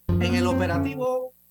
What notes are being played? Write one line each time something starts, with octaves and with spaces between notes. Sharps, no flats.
F#2 F3
A#3
F#2 B3
F#2 C4
D3 C#4